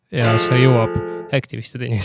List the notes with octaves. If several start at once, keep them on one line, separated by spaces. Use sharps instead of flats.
F3 G#3 A3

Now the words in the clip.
ja see jõuab aktivistideni,